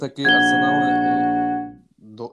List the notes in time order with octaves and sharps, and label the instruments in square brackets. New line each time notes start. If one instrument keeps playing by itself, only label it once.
[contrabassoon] A#1 [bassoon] F#4 [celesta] G#6 G7